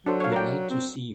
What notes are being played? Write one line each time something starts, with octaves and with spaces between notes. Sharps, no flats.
F#3 D4 A4 C5
C#5 F5
A#4 D5 G5
C4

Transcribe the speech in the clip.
would like to see